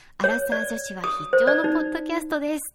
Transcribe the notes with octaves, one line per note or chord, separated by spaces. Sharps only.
C#5
D5
D#6
C5
D5
D#4